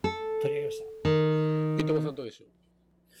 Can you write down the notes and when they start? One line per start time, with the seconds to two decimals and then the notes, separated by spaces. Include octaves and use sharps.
0.04 A4
1.05 D#3